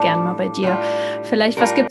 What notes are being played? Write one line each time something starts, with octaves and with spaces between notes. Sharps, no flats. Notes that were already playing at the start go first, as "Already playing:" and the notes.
Already playing: A2 G3 D4 F4 A4
A2 G3 D4 F4
A2 G3 D4 F4 A#4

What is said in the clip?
gern mal bei dir. Vielleicht, was gibt